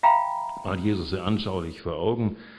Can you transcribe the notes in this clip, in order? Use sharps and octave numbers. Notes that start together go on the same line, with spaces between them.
E5 F5 G5 G#5 A#5 B5